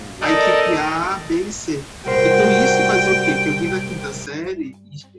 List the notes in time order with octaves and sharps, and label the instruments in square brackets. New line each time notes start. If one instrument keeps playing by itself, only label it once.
[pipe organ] D#4 A4 A#4 D5 D#5
[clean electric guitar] C2 A#4 C5 [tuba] G3 [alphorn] F#4 [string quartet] G5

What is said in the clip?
a, equipe A, B e C. Uhum. Então isso fazia o quê? Que alguém da quinta série